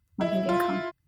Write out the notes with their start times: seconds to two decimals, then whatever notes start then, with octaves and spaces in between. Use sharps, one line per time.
0.21 E4
0.49 F4